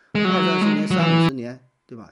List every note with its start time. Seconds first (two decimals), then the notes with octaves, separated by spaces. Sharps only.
0.15 G#3
0.25 F#3
0.61 G#3
0.91 F#3
1.00 E3